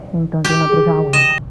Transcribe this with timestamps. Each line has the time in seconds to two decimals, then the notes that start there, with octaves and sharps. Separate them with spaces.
0.44 G4
0.69 G#4
1.13 D#5 E7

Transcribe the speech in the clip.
Entonces nosotros, ah, bueno,